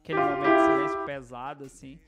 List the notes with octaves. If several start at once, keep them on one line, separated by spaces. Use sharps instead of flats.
G4
F4
E4 G4